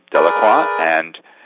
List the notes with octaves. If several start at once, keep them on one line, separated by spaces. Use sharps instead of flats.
G#4 A#4 B4 D5